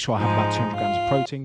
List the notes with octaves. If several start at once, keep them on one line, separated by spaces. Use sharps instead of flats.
G#2 F3 G#3 D#4
F4